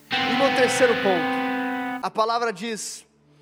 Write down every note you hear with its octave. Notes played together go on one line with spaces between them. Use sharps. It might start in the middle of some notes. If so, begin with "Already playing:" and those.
B3 C4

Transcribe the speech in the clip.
E o meu terceiro ponto, a palavra diz